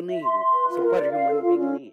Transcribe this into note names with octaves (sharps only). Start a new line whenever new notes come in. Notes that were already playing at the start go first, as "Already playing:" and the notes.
E5
C6
C6
B4
F4
A#4
D5
F5
A4
F4
C#4